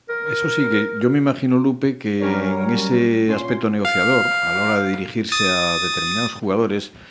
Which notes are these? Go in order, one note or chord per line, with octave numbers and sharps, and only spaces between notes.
A#4
F#3 G3 C#4 A#4 C#5
A#2 C#4 C6
F5
D#6 A6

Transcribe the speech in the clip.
Eso sí, que yo me imagino, Lupe, que en ese aspecto negociador, a la hora de dirigirse a determinados jugadores,